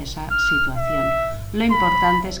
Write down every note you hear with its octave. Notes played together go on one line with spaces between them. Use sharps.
F6
E5
B5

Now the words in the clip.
esa situación. Lo importante es